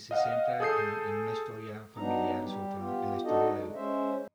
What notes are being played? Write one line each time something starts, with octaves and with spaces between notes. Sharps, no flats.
D#5 F5 F#5
G#4 A4 D#6 G6 C7
F#3 B3 D4 D#4 A#5
G3 G4
B3 F4 G4
D4 D#4 F#4 A4 D#5
G#3
G#3 C#4 C5 E5